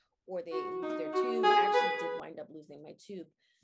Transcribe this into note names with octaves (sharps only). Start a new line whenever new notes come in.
F#4
D#4
F#4
G#4
B4